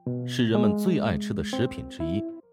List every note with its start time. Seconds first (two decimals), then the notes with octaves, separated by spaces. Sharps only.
0.07 B2
0.55 G#3
1.53 C4
2.00 E4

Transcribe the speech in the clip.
是人们最爱吃的食品之一，